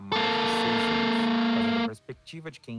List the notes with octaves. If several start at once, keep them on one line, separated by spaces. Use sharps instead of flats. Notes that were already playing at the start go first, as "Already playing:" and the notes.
A#3 A4